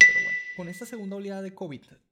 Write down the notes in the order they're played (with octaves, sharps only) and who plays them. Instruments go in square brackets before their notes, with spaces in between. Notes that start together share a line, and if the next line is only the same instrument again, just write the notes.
[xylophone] B6